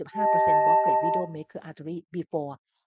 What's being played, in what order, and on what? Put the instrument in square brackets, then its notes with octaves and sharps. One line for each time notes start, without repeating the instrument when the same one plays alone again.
[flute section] G4 D#5 A5